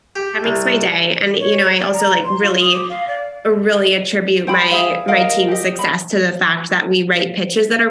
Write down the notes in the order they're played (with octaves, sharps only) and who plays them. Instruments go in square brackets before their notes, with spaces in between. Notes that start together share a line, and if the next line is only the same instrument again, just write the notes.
[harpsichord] G4
C2
[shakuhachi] C#5
D5
A#5
C6
F4
D#6
D6
F5
D5
[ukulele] C5 G5 B5
G#4 E5 F5
A#4 D#5 F5
G4 D#5
B5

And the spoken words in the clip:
That makes my day. And, you know, I also like really, really attribute my my team's success to the fact that we write pitches that are